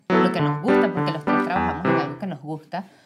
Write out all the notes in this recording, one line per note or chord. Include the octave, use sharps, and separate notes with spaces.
F#3 B3 E4 A4
D3
G3 B3 D4 G4
D3
G3 B3 D4 G4
E2
C3 E3